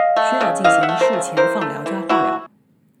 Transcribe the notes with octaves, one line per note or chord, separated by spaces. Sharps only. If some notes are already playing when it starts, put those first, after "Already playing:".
Already playing: D#5 F5
A3
C#3
E3 D#5 F5
E5 F#5
A3
A#4 C5
C#3
E3 A#4 C5
A3
E3
E3 E4 F#4